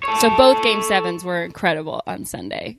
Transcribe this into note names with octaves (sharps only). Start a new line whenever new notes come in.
A4 C#5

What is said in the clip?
So both game sevens were incredible on Sunday.